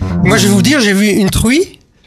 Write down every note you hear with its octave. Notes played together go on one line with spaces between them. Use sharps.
F#2
F2
G2
C#3
A#2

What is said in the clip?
Moi, je vais vous dire, j'ai vu une truie